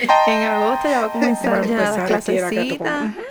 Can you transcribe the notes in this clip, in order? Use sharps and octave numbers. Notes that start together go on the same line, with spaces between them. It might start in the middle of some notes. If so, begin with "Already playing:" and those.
D#5 G5 A5 A#5 C6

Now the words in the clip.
en agosto ya va a comenzar ya las clasecitas.